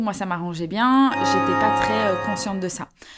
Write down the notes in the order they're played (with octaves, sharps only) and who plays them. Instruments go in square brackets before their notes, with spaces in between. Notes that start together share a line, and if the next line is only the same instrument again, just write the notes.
[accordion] G#2 F3 C#4 A#5 D#6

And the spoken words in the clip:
moi ça m'arrangeait bien j'étais pas très consciente de ça